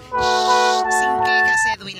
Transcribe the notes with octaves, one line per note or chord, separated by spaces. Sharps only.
A3 F#4 B4
B4
A3 F#4 A5
A5